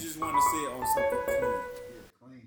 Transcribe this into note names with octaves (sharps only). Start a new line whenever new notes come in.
C#6
B5
C#6
A5
C#5
B4
C#5
B4